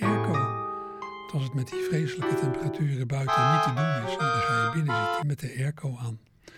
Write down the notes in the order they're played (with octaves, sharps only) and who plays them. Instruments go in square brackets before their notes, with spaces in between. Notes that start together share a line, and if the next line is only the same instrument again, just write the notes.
[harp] A2 G#3 B3 G4 C#6
D6 D#6 A#6
C6
F#4
D4 E4 F#4 G4
[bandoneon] A4 E5 G5 G#5 C6 D#6
C#5 E5 F#5 C#6 D6
F#3 G4
A#4 F5 D6 D#6 G6
F4 A4 F5 B5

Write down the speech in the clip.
airco. Als het met die vreselijke temperaturen buiten niet te doen is, ja, dan ga je binnen zitten met de airco aan.